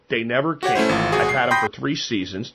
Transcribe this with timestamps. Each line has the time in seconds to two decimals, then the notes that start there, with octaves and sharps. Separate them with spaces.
0.63 F#4 G4 C#5 F#5
0.75 A3 C#4 E4 C5
0.89 G#1 E3 F4
1.12 G1 F#4 G#4
1.29 C7
1.51 G5 B5 C6 D#6 G6 A#6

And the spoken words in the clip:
They never kink. I've had them for three seasons.